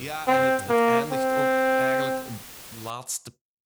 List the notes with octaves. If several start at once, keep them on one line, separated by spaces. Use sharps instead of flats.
C4
A#3
C4